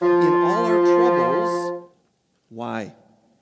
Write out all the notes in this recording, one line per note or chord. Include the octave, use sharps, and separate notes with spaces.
F3 F4